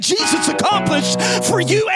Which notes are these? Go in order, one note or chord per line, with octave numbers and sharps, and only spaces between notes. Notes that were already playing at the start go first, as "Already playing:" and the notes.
D#4 F#4 G#5
G2
B1 A2 F#3
B2
C3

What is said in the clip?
Jesus accomplished for you